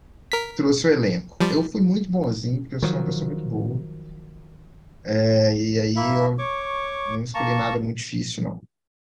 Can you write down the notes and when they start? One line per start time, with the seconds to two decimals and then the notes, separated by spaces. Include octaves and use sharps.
0.32 A#4 B6
1.40 F3 G3
2.83 D#3 F3 F#3
5.96 A#3 E4 E5
6.38 C#5 C#6 D6
7.34 A#3 A5 A#5 C#6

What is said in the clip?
trouxe o elenco. Eu fui muito bonzinho, porque eu sou uma pessoa muito boa. É, e aí eu não escolhi nada muito difícil, não.